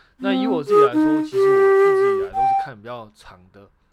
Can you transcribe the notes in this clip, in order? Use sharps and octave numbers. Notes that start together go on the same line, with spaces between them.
C4
G#4
D#4
G4
G5